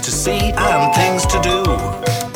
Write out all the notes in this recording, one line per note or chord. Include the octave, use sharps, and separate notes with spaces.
G#4 B4 F5
G#4 B4 F5 C#6
A5
A5
G#4 C#5 F#5 G#5
B5
B4 D5 F5 C#6
D6
B4 F5 C#6
B4 F5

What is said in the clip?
to see and things to do.